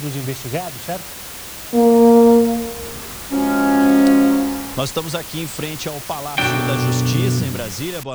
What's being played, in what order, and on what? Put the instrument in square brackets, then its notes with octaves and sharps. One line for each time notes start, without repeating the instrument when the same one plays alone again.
[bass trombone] A#3
[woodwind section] F3 F#3 G#3 C#4
[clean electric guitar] B1 F#2 F#3 D4 G5